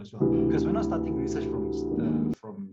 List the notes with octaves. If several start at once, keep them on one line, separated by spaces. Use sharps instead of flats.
D2 C3 E3
G#2 D#3 F#3 A#3 D4